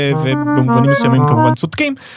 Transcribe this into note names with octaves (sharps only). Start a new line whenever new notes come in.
D#3
D4
D4
A#3
C#5
A#3
D3
D#4